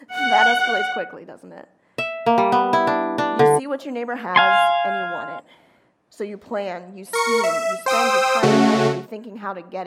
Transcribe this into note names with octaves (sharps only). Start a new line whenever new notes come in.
F#5
E5
A#3
G3
B3
E4
D4
D4
D3
F5 G#5 C6
A#4 C#6 C#7
E5
C5 G5 D#6 E6
C#3 A3 F#4